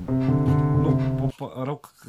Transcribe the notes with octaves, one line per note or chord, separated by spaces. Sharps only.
C3
D3
D3
D3
C3